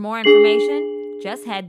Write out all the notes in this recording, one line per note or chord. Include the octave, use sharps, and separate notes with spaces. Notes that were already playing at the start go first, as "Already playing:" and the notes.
D4 G#4 C7 F#7